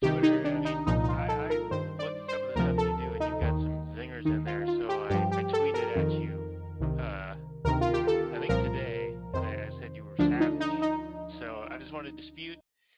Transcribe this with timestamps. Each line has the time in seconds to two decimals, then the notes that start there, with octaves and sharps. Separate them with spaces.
0.02 C2 C3 D#3 G4
0.23 D#4
0.44 D4
0.65 D#4
0.87 C2 A#2 F3 D#4
1.04 D#4
1.09 F4
1.29 A4
1.50 A#4
1.71 G2 D#3 C5
1.99 D5
2.28 C5
2.56 D2 C3 F3 A#4
2.78 A4
3.20 D#4
3.41 D#2 D#3
4.25 D#2 D#3 D#4
4.47 F4
4.68 F4
4.89 G4
5.10 G2 F3 G4
5.31 G4
5.53 A4
5.74 A#4
5.96 F2 D#3
6.80 C2 C3 D#3
7.65 D2 C3 D#3 A#4
7.81 F4
7.93 G4
8.07 A4
8.49 C2 A#2 F3 A#4
9.33 F2 C3 D#3 C5
10.19 D2 D3 F3 D4
10.40 D#4
10.60 D#4
10.82 D#4